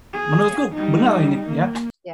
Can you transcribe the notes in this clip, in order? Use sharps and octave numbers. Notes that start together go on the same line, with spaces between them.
G#4
G3 D#4
A#3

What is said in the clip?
Menurutku ya. benar ini ya. ya.